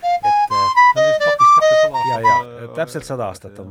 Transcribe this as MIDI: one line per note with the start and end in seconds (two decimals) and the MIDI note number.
0.03 0.15 77
0.23 0.44 80
0.50 0.74 84
0.76 0.90 83
0.96 1.18 75
1.19 1.33 74
1.39 1.58 86
1.61 1.84 75
1.94 2.15 82
2.23 2.38 83